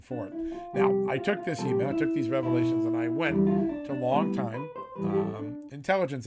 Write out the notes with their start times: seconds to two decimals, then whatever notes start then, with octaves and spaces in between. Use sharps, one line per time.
0.11 D4
0.32 E4
0.52 F4
0.73 F2 C3 G3 G4
1.16 F4
1.37 F4
1.57 C2 C3 F3 C4 A4
1.68 G4
1.80 D4
1.90 E4
2.43 B2 B3 E4
3.28 E2 D3 G3
3.47 F4
3.58 E4
3.69 D4
3.90 D4
4.11 A2 G3 B3 B4
4.54 B4
4.76 C5
4.96 F2 E3 G3 B4
5.10 G4
5.17 A4
5.39 D4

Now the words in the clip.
for it. Now, I took this email, I took these revelations, and I went to longtime um, intelligence